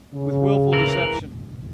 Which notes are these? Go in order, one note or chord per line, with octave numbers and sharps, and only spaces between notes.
C#3
E3 A#4